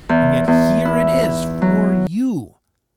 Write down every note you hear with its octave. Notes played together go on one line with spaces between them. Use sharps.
E2
E2
E4
E4
F#3